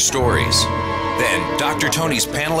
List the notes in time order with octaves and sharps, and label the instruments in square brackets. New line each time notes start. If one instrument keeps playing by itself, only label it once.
[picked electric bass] F1 A#2 [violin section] D4 E4 A#4 [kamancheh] C#5 C6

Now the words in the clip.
stories. Then, Dr. Tony's panel